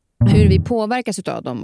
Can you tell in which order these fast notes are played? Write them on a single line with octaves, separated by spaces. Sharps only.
A#2 G3 D#3 F2